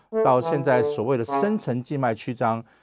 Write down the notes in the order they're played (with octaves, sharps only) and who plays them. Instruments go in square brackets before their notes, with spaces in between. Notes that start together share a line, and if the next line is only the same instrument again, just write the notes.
[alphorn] A3
E3
D3
C#3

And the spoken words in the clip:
到现在，所谓的深层静脉曲张